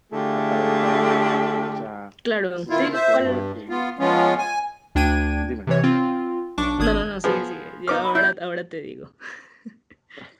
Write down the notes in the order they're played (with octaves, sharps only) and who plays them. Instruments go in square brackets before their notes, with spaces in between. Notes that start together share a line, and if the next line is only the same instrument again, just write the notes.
[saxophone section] D3 A3 E4 F4 G4 G#4
[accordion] B2 D#3 E4 F4
C5 E5
G2
B3 F4
F3 G#3 B3 C#4 F4
G#5
[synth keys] D2 D4 G5 G#6 D#7
C3 E3 C#5
C4 F4
B1 D4 C#6 D6
G#1 D4 D#6 G#6
[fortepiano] F3 B3 G#4
[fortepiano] D#4 D6 F6 [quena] B4
[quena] B5
[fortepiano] E4 [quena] G6